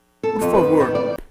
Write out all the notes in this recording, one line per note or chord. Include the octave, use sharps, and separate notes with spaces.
A4
F2
B4
D#3
D5